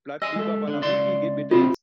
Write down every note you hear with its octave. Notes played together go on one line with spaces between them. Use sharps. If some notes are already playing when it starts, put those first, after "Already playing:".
D#5 G#5 E6
G#3 A4
D3
C#2 D5 C6
C3 C4 D#4 F4